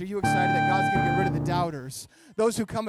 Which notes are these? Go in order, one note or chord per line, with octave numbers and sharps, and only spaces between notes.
A2 D3 G5
D2 A#2 D3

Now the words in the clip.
Are you excited that God's going to get rid of the doubters, those who come